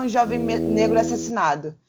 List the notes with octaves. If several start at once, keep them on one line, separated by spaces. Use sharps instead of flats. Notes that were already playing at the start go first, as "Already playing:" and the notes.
E2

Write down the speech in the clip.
um jovem negro é assassinado,